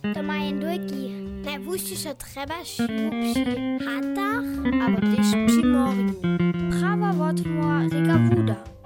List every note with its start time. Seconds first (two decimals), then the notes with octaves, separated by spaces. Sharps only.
0.04 G#3
0.16 G3
2.79 A#3
2.89 A3
3.12 A#3
3.36 C4
3.46 B3
3.57 C4
3.80 C#4
4.65 B3
4.72 C4
4.87 G3
4.98 G3
5.02 G#3
5.18 G#3
5.33 A3
5.47 A#3
5.63 B3
5.86 G3
6.24 F3
6.40 F3
6.54 F3
7.45 E3
7.91 E3
8.14 A#2
8.31 A#2
8.37 A2